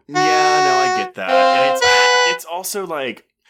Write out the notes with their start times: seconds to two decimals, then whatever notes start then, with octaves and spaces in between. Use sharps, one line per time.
0.16 F#4
1.28 C4 C5 F5
1.82 B4 F#5 G#5